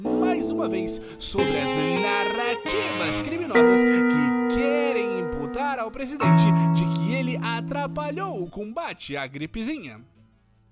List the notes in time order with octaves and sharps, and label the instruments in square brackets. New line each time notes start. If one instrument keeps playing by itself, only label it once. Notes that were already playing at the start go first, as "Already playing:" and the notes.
[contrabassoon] B1
A2
[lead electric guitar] C4 [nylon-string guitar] G#4
[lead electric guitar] A#4
D#4 C5
[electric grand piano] B3 A#4 B6
[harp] E3 C#4 A#5 C#6 E6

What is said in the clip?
mais uma vez sobre as narrativas criminosas que querem imputar ao presidente de que ele atrapalhou o combate à gripezinha.